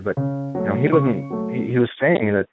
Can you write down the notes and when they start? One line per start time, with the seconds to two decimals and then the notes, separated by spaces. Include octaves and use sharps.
0.17 C#3
0.55 F#3 A3
0.92 C#3 C#6
1.30 F#3 A3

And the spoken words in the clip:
But you know, he wasn't. He, he was saying that.